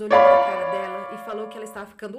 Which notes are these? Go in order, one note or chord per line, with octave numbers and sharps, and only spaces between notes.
C#5 D5 F5 B5